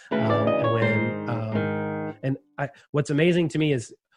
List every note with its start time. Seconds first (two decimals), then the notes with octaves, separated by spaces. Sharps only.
0.11 D2 C#3 E3 B4
0.30 D5
0.47 D#5
0.64 C#5
0.81 G#2 D#3 C5
1.52 G#2 D#3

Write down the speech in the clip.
Um, and when um, and I, what's amazing to me is